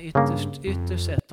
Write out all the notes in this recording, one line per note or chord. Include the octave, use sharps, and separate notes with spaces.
G2 C#3 A#3
F2